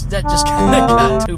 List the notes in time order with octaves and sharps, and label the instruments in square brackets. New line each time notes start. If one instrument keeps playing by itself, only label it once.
[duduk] D4
[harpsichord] G2
[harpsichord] A2 [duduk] C4
[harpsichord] A#2
[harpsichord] A#2 [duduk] A#3
[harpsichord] C3
[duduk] A3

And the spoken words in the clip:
that just kind of got to